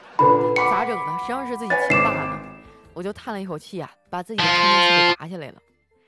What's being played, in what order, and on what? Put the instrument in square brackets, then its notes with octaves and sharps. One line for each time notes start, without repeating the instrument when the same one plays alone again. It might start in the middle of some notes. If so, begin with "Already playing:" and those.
[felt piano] A#2 D3 D4 [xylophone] B4 B5
[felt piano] F#5 B5 D6 [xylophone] C#7
[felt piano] B4 C#5 G#5 [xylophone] A6
[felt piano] G#1 D6 [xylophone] C7 E7
[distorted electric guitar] F3 F4